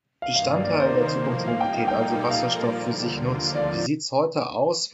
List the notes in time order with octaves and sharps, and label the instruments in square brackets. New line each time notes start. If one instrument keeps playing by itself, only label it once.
[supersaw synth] G2 D#3 A#3 [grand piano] F5
[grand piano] F5
D5
[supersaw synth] C3 D#3 A#3 D#4 [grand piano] D5
[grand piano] C5
A#4
[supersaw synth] A2 F3 A#3 [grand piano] C5
[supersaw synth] G3 A#3 D#4 [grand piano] F5
[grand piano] G5
F5
[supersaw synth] A#2 G3 A#3 D#4 A4 [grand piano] G5
[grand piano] F5
[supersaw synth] F3 A#3 F4 A#4 D5 [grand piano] F5
[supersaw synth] D#2 D3 G3
D#2 D3 F3 A#3 F4
[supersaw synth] F3 C4 D#4 [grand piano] D5